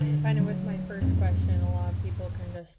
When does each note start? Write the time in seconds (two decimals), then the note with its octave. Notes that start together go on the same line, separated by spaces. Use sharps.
0.01 D3
0.40 F#3
1.01 F2 G#2